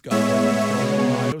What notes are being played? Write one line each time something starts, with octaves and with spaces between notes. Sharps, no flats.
A2 G#3 B3 C#5 E5
B2 G#3 B3 C#5